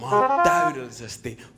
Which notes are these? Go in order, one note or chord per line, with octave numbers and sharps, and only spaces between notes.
G#3
C4
C#4
F4